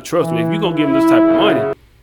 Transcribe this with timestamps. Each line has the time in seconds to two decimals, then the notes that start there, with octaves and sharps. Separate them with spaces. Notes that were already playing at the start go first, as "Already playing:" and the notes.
0.19 E3
0.74 E4
1.26 F#2 C#3